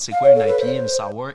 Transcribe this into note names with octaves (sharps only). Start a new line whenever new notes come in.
F5
C#5
A4
B4
C5